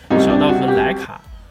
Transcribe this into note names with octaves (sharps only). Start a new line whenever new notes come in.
C2 C3 G3 D#4
D4
F#4
G4